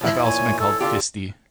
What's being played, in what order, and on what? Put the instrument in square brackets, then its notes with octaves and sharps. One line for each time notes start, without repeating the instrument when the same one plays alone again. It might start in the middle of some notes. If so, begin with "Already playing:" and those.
[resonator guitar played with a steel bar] F3 E4
[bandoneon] A#2 C#5 G#5
A4
[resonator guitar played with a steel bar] D3 F4 G4 [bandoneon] A4